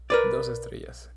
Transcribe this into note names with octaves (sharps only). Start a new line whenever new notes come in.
A#4 B4 D5